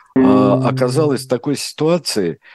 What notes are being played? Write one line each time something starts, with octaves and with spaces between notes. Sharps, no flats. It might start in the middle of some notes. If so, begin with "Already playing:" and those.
C3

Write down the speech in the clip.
оказалась в такой ситуации,